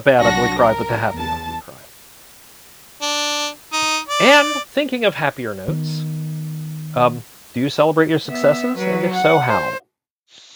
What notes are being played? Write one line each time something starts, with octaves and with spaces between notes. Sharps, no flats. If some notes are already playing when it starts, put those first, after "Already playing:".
C2 F#3 D4 F#4 A5 A#6
A#4
E2 A5
D4
D#4
D5
D#3 B3
B3 E5
F#3 B4
F#5
C5